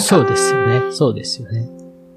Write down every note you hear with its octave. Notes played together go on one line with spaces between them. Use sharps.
G4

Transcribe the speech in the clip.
そうですよね。そうですよね。